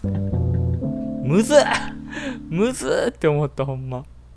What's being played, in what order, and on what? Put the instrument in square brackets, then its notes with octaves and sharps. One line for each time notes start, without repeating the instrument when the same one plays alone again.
[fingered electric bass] G2
F2 B2
D3 A3 C4